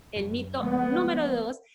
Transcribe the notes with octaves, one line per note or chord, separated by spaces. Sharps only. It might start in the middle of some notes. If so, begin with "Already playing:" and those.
F#2
F3 G#3 A3 B3